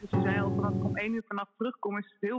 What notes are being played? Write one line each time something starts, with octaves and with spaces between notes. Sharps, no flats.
G2 A#2 C#3 F#3